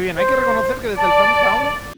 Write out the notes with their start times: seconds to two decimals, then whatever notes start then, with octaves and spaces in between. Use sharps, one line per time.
0.17 C5
0.98 D5 A5